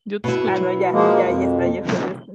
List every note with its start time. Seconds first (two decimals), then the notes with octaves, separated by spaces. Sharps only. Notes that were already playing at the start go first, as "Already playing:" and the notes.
0.24 B2 E4
0.92 F3 G#3 A#3
1.24 F2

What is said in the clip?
Yo te escucho. Ah, no, ya, ya, ya está, ya está.